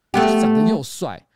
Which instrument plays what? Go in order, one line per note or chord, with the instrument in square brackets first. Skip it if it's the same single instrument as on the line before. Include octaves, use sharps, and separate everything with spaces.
[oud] A3 B3 G4